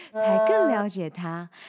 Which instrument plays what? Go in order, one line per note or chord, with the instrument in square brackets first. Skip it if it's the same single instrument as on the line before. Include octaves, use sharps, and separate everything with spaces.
[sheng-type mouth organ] A3